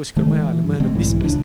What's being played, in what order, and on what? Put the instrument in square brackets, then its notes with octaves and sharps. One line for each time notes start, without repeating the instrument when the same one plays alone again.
[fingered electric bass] D3 D#3 G#3 A3
E3
G2
D3 G#3 A3 C4
B1 G#2 E3 F#3
D#1 C#2 D4